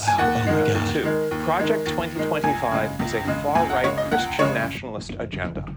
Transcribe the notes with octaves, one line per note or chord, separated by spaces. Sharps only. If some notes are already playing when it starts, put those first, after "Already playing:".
G#5
D#2 F#5
D#3 G#3
D#2
D#3 G#3
D#2
D#3 G#3
D#2
D#3 G#3
C#2 G#5
C#3 G#3
C#2
C#3 G#3
C#2 G#5
F#5
C#3 G#3 C#5
D#5
C#2 F#5
C#3 G#3 C#5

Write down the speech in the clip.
Wow. Oh my Number God. two. Project 2025 is a far right Christian nationalist agenda.